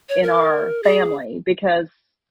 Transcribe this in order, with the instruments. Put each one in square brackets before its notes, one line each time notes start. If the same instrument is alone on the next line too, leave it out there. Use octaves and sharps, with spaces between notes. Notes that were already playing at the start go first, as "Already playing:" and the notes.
[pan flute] C#5
A#4
G#4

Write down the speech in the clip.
in our family because